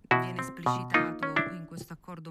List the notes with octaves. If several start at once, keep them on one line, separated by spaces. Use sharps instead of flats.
B2 E4 F#4
C4
B2
A#3 D#4 F4
C#4
D4 E4